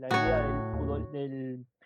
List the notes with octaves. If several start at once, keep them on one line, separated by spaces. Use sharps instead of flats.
A2 F#4 C#5
G#1
D#2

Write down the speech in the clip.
la idea del fútbol, del